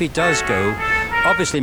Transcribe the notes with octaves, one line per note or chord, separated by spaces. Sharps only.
A3 C#4 F#4 A4
G#4
A4
A#4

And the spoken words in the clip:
he does go, obviously